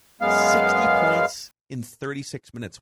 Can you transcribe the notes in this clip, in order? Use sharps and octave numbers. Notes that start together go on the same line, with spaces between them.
F#2 G#3 B3 F5